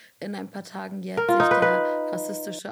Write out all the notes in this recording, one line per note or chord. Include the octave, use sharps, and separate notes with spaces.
A#4
F4
D#4
B4
B4